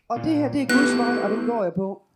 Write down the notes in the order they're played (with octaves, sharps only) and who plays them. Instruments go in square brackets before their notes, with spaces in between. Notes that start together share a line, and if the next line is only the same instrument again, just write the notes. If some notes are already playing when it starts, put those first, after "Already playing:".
[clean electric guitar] A#2
[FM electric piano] B3 [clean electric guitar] E4 G4 A4 [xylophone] F#6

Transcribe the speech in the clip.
Og det her, det er Guds vej, og den går jeg på.